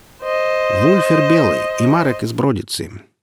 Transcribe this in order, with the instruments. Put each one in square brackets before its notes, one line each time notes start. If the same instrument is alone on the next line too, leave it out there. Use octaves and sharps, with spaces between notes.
[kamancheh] C5 D#5